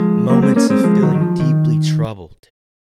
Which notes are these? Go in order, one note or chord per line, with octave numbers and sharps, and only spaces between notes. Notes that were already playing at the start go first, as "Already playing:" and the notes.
Already playing: F3 G#3
F#3 A#3
G#3 C4
A#3 C#4
G#3 C4
F3 G#3
D#3 F#3
D#3
F3
D#3